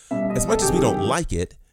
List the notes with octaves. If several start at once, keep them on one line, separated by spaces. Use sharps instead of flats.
B2 G3 E5
D#5
A4
G4
C3 D#3 F#3 G#4
G4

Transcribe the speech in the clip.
as much as we don't like it,